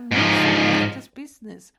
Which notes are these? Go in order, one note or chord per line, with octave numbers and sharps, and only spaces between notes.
G#2 F3